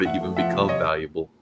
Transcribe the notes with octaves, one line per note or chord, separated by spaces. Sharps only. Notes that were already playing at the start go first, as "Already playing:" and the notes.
E2 E5 F#5
A3
F3 E5 F#5
C3
C#5 D#5